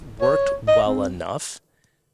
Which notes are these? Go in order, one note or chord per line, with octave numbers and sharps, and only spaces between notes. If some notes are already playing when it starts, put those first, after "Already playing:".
C#5
D#5
C4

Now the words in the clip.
worked well enough,